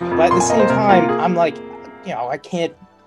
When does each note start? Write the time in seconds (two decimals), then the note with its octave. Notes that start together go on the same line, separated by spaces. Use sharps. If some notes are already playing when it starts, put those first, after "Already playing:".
Already playing: F1 F3
0.11 F2
0.31 A#2 C6
0.40 G#5
0.50 A#3 D#5
0.59 C5
0.70 C3 A#4
0.89 A#3 F4
1.09 G#4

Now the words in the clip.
but at the same time i'm like you know i can't